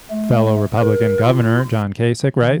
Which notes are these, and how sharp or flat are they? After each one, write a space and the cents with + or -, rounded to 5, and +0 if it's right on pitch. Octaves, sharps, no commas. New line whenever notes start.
A3 -40
A#4 +30
F4 -30